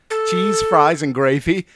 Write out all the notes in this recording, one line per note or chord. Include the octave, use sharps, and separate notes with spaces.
A4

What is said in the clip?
Cheese, fries, and gravy.